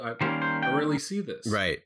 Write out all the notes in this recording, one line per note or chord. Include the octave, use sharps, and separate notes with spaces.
D#3 G3 A#3 C#4 C5
C5
G5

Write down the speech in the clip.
I I rarely see this." right.